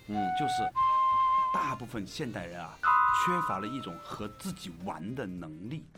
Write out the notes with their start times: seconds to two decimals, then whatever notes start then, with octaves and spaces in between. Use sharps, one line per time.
0.15 F#5
0.75 C6
2.83 B5 C6 D#6 E6 F#6
3.50 E6